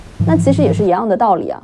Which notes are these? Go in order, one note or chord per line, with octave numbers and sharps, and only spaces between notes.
G#2 E3 F3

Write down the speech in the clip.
那其实也是一样的道理啊。